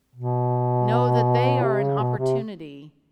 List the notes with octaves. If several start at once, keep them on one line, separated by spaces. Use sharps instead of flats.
B2
C3
C#3
B2
C3